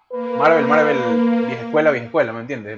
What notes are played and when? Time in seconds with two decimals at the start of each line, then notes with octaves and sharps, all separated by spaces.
0.11 A#3 B4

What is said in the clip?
Marvel, Marvel, vieja escuela, vieja escuela, ¿me entiendes?